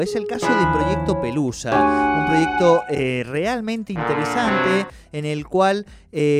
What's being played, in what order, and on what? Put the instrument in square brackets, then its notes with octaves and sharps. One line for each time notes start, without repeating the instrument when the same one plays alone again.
[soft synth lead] G#4
[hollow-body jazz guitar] F3 D4 E4 [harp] G#5 B5 F#6
[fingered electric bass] D#2
[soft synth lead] C#5
[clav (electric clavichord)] D2 G4 C#5 [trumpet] F#5 [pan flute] G#5
[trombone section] A#2 D3
G2 C3 F#3 C4